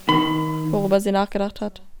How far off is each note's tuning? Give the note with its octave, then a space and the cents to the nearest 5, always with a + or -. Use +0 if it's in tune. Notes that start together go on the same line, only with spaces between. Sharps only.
D#3 +15 B5 +30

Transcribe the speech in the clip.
Worüber sie nachgedacht hat.